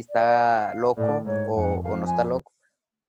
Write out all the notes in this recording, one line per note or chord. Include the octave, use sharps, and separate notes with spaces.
D5
F5
A2 D5
G#2 C#5
F2 F#5
F2 F5
G#5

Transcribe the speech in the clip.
está loco o, o no está loco.